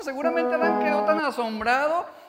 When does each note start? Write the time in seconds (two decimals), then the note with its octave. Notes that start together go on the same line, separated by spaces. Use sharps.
0.24 B3
0.63 G#3